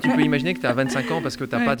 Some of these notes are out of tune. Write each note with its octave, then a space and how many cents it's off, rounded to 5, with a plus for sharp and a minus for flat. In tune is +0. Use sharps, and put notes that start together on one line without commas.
B3 +30
B3 -35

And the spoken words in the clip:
Tu peux imaginer que tu as 25 ans parce que tu n'as Ouais. pas de